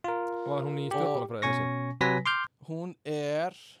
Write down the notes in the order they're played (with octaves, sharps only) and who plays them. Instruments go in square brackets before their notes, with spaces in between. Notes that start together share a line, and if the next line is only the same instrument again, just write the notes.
[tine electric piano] F4 A#4
G4
B2 C#4 G#5 C#6 A#6
C3 F#3 B4 G#5 A#6 B6
C6 D6 F6 G6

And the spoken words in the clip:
Var hún í stjórnmálafræði þessi? hún er